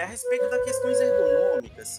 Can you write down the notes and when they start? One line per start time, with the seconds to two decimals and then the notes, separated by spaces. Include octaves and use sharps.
0.24 B4
0.37 B4 C#5
0.52 B4
0.66 C5
0.80 B4 C#5